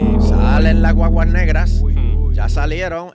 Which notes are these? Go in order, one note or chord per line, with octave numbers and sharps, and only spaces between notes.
D#1 G#3 A#3